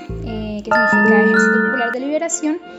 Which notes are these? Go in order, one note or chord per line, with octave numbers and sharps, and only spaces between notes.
A1
D#5 A5 D#6 F6 A6
G#3 A#5
G3 A3 A4
F6 F#6